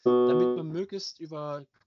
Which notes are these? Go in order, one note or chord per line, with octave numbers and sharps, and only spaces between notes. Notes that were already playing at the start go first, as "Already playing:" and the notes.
B2